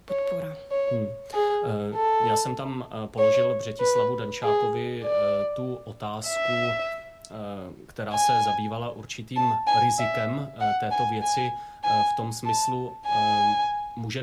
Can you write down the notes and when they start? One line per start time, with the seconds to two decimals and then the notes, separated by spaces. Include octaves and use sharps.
0.10 C#5
0.71 C#5
1.34 G#4
1.95 A4
3.19 C#5
3.80 B4
4.43 G#4
5.04 D5
6.28 E5
8.13 G#5
9.36 A5
9.67 G#5
9.99 E5
10.60 F#5
10.91 G#5
11.22 G#5
11.84 G#5
12.46 A5
13.07 G#5